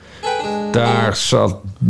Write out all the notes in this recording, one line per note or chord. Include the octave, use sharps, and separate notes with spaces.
G#4 A4 B4 G5
G#3 D4
G#3 C4 G4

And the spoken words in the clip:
daar zat